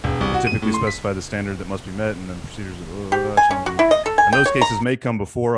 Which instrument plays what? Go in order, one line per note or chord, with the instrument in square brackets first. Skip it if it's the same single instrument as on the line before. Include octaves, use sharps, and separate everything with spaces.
[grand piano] E1
C2
F#4
D#7
A2
C6
B6
[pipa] G4
G#5
C#4
F#4
E4
D#5
A4
G#5
G5
C#5
A#5